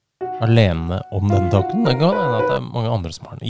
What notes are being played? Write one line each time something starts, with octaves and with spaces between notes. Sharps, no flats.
F#4
F4
F#4
A#4
B4
B4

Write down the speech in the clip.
alene om denne tanken. Det kan hende at det er mange andre som har den.